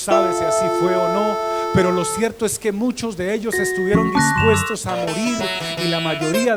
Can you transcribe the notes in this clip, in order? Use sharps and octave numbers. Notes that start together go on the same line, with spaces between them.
F4 A4 E5
F#4 A#6
D2 F3 C#4 C#6 B6
D3 A#3 C#4 A5 D6 F#6 A#6
F#2 D3 F#3 C6 E7 F7
D6 E6
A#2
A3
E4
F#3
E3
E3
F4
C5